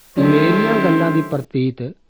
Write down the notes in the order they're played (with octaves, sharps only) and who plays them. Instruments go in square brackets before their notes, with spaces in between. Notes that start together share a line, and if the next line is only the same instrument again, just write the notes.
[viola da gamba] D#3 E4 G4 [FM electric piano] F#3 C#4 D4 [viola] A3 [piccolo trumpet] C5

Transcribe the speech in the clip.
ਮੇਰੀਆਂ ਗੱਲਾਂ ਦੀ ਪ੍ਰਤੀਤ